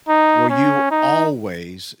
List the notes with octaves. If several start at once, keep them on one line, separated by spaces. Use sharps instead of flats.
D#4
C#4
D#4